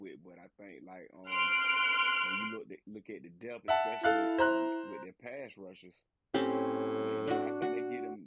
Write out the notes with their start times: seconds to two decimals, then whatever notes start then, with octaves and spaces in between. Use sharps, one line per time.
1.30 C6 F6 F#6 D7
3.68 E5 F#5 A5
4.04 E4 A4 F5 F#6
4.38 C5 A#5 F#6
6.34 A2 C4 C#4 G4
7.28 D4 F#4
7.62 F#4